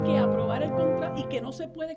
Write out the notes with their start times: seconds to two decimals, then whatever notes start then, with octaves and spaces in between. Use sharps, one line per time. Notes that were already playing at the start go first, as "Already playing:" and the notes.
Already playing: G#2 D#3 G#3 C4
0.57 C3 F3 A3 C4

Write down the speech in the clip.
que aprobar el contrato y que no se puede